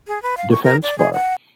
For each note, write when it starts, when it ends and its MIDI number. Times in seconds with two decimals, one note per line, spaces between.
0.07 0.21 68
0.22 0.35 71
0.37 0.48 77
0.51 0.60 85
0.64 0.76 70
0.83 0.98 74
0.98 1.10 68
1.13 1.34 78